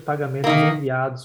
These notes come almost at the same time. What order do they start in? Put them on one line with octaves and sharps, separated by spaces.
A#3 D#4 D#3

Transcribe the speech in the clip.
pagamentos enviados